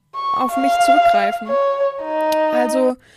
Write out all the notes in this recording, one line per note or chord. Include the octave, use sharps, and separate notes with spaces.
C#6
F5
C#5
D#4